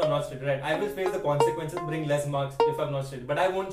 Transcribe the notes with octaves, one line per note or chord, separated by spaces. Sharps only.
D#5
C#4
G#3
A#4
F4
A#4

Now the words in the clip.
or not studied, right? I will face the consequences, bring less marks if I'm not studied, but I won't